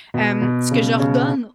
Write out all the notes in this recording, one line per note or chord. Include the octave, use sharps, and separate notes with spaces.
B2
B2
C#3
C#3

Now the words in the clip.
Euh, ce que j'ordonne